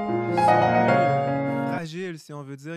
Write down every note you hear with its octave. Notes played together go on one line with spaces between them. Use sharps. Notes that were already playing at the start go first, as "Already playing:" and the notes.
Already playing: G#3 F5
A#2
F3
G#5
A#2 D#5 F#5
D#5 F#5
A#3
D#5 F#5
C#3 C#5 F5
C#3
C#4
A#3